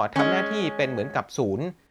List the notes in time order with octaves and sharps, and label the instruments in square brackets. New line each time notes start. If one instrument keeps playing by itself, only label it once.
[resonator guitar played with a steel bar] G#3 C#4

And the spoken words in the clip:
ทำหน้าที่เป็นเหมือนกับศูนย์